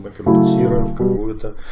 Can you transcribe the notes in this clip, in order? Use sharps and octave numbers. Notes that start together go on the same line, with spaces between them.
C#3 F#3 A3 E4
B2 G3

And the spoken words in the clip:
мы компенсируем какую-то